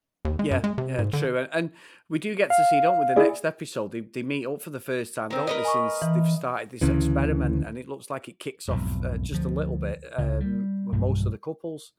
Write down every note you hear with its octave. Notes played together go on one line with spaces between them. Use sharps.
D#2
G#3
F#2
G#3
C3
G#2
D3
F5
E4 G#4 D5
D#3 C4
A#4 B4 D#5
G#5 C#6
E3
D2 C#3 E3
B1 F2 G#2
D2 F3
C#2 C#3
G3
B1 G2